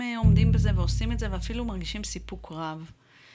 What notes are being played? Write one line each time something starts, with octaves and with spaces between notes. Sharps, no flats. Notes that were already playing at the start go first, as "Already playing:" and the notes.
A1 F#2 B2 E3